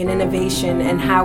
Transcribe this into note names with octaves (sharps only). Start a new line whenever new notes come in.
A#2
C3
C3
C3
C3
C#3
C3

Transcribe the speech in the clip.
and innovation and how